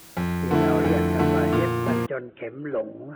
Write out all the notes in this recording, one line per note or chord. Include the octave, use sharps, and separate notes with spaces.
F2
D3 A3 E4
F2
D3 A3 E4
A#2
F3 A#3